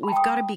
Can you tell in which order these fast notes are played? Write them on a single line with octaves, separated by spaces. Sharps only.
B5 A5 G5 D#6